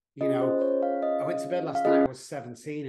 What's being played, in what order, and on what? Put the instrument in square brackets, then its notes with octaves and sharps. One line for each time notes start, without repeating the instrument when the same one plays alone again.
[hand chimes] C#4 F4 G#4 D#5
C5
C#5
F5
D#5
F5
C#4 F4 G#4 D#5